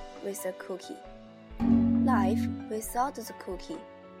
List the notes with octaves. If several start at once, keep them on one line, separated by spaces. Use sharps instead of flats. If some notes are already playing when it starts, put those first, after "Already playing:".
F#2 A#3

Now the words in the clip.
with a cookie. Life without the cookie.